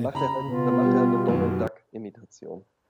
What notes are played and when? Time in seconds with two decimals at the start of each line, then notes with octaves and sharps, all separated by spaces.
0.15 C#3 A#5 B5
0.48 B2 B3 F4
0.83 G3
1.28 F#2 D#3